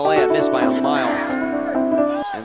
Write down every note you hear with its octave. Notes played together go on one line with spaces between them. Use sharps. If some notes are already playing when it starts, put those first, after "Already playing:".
G4
F#4 A4
E4
D4 F#4
C4 E4
C4 E4
D4
C4
E4
D4
C4 E4
E4
D4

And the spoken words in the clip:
layup. Missed by a mile. And